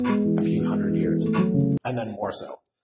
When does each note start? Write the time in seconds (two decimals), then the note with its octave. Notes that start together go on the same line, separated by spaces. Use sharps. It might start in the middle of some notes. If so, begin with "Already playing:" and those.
Already playing: B3
0.09 G#3
0.25 E3
0.41 E3
0.57 B3
0.73 G#3
0.90 E3
1.06 E3
1.22 A3
1.38 F#3
1.54 C#3